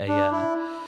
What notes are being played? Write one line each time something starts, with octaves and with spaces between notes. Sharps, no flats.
D4
E4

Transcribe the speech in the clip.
a uh,